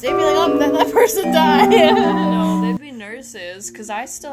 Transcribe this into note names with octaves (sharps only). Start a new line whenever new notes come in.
F4 G4 D5 D#5 F#5 D6
C#4 D4 G#4 B4 D#5
A4
F#3 B3 D5 G5
A#3 B3 G4 G5
F#3 D#4 D5 B5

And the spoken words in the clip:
They'd be like, "Oh, that, that person died." No, they'd be nurses because I still